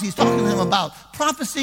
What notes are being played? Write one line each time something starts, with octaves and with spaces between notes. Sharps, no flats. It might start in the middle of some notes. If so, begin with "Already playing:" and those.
F2 C3 F3 A#3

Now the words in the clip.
He's talking to them about prophecy.